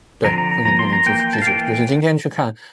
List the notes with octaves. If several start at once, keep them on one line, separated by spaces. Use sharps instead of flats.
D3 F3 C4 A#5
A#5
A#5
F3 A#3 A#5
C6
A#5
E3 A#3 G5
G5
A5
F5
E3 A#3 G5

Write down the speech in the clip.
对风险控制机机制，就是今天去看